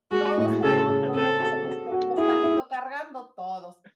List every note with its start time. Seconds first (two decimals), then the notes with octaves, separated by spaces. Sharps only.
0.11 G#3 F#4
0.37 A2
0.63 C#3 A4
0.89 C#3
1.14 C4 A4
1.39 F#4
1.66 F#4
1.92 F#4
2.17 E4 G#4
2.43 E4